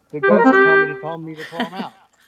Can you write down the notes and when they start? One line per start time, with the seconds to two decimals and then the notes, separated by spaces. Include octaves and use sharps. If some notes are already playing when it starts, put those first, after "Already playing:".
0.23 G4
0.30 G#3
0.38 A#4
0.45 C4
0.52 G4